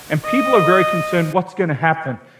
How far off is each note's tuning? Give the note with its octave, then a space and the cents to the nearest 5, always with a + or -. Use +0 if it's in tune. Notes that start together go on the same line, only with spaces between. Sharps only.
D#5 -10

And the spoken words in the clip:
And people are very concerned what's going to happen.